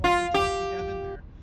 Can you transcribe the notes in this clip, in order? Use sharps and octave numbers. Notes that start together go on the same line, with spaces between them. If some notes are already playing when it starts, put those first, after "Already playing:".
F4
G4